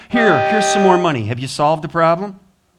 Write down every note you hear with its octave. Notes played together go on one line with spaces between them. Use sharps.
G4 D#5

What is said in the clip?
Here, here's some more money. Have you solved the problem?